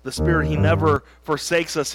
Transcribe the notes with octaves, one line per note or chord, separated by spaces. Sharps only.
D#2
G2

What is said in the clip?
The Spirit, He never forsakes us.